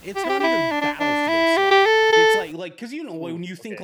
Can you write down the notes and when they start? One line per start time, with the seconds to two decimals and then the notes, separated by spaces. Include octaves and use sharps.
0.16 G4
0.24 E4
0.29 G4
0.40 G4
0.43 E4
0.71 D4
0.82 D4
1.00 D4
1.28 E4
1.57 G4
1.71 G4
1.85 A4
2.13 A4